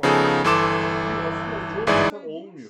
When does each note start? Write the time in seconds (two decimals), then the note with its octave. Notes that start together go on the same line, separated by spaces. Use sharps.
0.03 C#3 F3 B3 D#4 G#4 A4
0.44 G1 E3 A4 C6 D6 E7
1.87 G1 G#2 E3 E4 G#4 D5